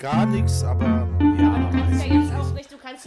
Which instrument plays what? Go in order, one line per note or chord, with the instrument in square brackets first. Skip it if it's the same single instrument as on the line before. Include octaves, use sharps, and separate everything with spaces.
[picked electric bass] C3 A3
F2
F2
A#3
F2 A3
F2
D4
F2
D4
F2 C4
C4
F2
C4
F2
D4
C3